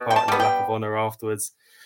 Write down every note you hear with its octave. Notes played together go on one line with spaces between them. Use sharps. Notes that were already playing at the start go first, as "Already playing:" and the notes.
Already playing: B2
G5
A5
G3 B3
G5